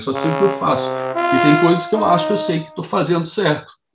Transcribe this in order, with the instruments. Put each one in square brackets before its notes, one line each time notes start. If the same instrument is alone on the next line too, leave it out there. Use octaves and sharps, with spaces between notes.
[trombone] C#3
C3
F4
D#4